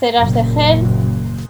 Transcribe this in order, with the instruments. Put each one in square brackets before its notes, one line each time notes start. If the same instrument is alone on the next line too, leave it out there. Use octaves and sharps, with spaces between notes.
[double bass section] F#1 A#2